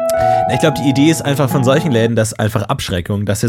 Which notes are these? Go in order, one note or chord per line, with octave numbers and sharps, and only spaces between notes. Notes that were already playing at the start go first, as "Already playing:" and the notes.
Already playing: B3 E5
F#5
A#2
G5
A#2
G#5
B3
A#2
A#2
F#3 G#5
A3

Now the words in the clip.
Na, Ich glaube, die Idee ist einfach von solchen Läden, dass einfach Abschreckung, dass er